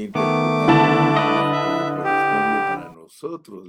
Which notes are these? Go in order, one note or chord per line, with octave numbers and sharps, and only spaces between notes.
D#3 A3 B3 D6
D3 E4 A5
B4 D#5
E5
G4